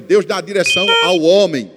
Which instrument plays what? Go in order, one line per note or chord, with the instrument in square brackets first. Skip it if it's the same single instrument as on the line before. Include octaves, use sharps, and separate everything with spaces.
[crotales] D#7 G7
[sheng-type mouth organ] A#4 [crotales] G7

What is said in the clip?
Deus dá a direção ao homem.